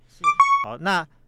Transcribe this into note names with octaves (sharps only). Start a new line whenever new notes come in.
D6
C#6